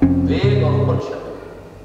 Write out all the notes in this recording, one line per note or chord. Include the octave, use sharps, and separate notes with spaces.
F1 F2 C4 C#4
G2 C3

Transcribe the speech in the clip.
وید اور اپنشد